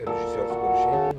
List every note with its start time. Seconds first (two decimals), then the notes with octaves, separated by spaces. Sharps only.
0.06 A#2 A4
0.50 F#4
0.92 C#3 A4